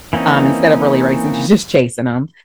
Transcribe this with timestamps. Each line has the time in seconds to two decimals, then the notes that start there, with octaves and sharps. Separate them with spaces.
0.13 E3 A#3 C4 C#4 D#4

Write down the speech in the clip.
Um, instead of really racing, she's just chasing him.